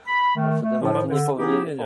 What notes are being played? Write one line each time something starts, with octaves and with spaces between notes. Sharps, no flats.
B5
D#3 A3
A3
A2 F3
D3
B3 C#4 D#4 E4 G4 G#4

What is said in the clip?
Ale wtedy No Martin mamy nie powinien wspomnienia.